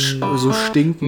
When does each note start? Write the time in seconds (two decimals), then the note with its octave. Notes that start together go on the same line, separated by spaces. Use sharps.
0.22 G3
0.50 A3